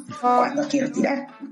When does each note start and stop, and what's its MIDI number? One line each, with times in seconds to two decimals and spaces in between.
0.23 0.44 59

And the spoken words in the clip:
cuando quiero tirar.